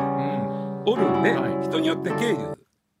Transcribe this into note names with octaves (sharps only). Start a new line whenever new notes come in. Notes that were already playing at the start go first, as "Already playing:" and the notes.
Already playing: E2 C#3 G3 C#4
F#2 C#3 G3 E4
F#4
E4
G2 D3 G3 A4